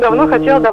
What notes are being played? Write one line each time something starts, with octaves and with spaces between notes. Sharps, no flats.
D#3
D#3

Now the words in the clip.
давно хотела до